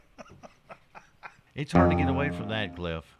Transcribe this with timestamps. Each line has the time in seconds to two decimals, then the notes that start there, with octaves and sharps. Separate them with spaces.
1.75 F2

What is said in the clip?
It's hard to get away from that, Cliff.